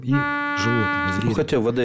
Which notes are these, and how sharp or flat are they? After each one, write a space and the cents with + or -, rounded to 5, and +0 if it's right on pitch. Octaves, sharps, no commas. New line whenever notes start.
D4 -25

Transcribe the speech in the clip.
и животным, зверем. Ну, хотя вода